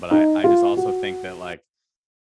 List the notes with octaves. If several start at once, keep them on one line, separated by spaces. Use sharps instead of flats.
D#4
F4
F#4